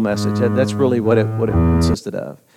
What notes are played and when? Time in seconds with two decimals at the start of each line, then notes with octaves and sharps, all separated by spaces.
0.13 G#2
1.03 A2
1.49 E2